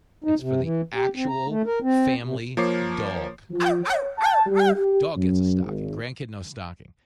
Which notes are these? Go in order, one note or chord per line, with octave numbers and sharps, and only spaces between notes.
D#4
C3
E3
G4
C4
A#5
A3
A#4
C4
C3
F3 A#3 C#5 D6 C7
F3
C#5
A5
G3
G4
F#2
G#1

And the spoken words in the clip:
It's for the actual family dog. Dog gets a stocking. Grandkid, no stocking.